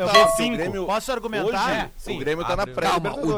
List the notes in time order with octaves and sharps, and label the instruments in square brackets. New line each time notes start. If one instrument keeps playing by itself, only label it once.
[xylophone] E5 C#6